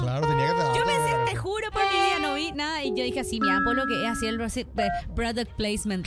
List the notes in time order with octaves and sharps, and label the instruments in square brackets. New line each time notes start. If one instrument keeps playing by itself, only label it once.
[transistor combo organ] A#4
[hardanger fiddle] G4 G5
[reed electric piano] F#4 G#4
[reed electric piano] C#4 [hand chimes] E6 G#6
[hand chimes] F5 G6